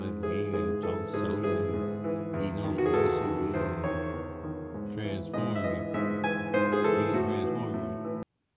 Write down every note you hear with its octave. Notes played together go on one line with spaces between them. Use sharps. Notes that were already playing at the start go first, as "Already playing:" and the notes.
Already playing: G#2
E3 G#4
G#2 G#4
E3 A4
G#2 G#4
E3 G#4
G#2
E3
E2
D#3
F#4
G#4
E2 A4
D#3
E2 C5
D#3 C#5
E2
D#3
G#2
E3
G#2 D#5
E5
E3 D#5
G#2 E5
E3 G#5
G#2 C5
G#4
E3 A4
A2 F#4
E3
A2
E3